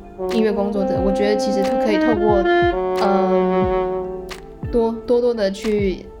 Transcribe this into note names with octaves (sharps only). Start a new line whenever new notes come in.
F#3
A#3
C4
D#4
F4
F4
F#3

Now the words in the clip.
音乐工作者。我觉得其实都可以透过，嗯，多多多的去